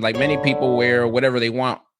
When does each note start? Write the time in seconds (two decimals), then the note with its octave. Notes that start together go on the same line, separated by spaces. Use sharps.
0.15 G1 D3 C#5 B5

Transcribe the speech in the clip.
Like many people wear whatever they want